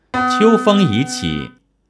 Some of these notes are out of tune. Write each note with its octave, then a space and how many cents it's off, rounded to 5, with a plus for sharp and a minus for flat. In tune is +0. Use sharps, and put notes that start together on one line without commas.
B3 +30